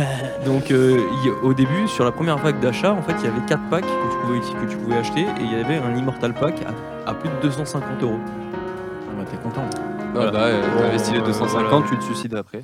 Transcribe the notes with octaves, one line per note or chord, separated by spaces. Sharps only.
A#3 C#4 C#5
D#3
D#3
D#3
G#3 C4 C5
C#3
C#3
C#3
A#3 C4 C5
F3
F3
C#3
D#3 G#3 G#4
A#3
F#3
A#3
A#2 G#3 G#4
G#3
G#3
A#2
F3 C4 C5
C3
G#3
F3
G#3
D#3
D#3 G#4 G#5
G#3
C#3 F#4 F#5
C#3
A#3 F#4 F#5
A#3
A#3
C#3
C#3 D#4 D#5
C#3
A#3
A#3
F#3 C#4 C#5
C3 C4 C5
A#2
F3
A#2 G#3 G#4
F3
A#2
A#2
A#2 F#3 F#4
A#2
D#3
C3
A#3
F#3
F#4
D#3 F4
G#3
G#3
D#3
A#2 D#4
F4
A#2 F#3 F#4
G#3 G#4
F#3 A#3 A#4
A#3
F#3
C3
C3 C4 C5
C3
G#3
F3